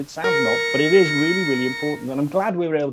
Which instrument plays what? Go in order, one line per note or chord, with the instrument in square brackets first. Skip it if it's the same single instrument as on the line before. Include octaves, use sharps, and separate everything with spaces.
[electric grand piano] A#4 [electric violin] A#6 C#7